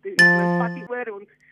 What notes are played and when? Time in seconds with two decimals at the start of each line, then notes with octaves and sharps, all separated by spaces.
0.19 F3 A6